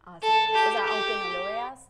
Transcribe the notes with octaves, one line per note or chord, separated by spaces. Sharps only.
A4
G4
G4